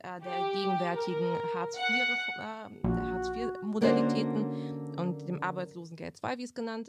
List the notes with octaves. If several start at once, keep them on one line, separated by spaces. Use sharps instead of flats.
G4
A#4
F#5
A#1 F#4
D3 A#3 C#4 D4 F#4 C5